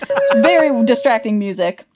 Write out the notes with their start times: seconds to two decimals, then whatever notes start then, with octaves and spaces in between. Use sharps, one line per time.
0.10 C#5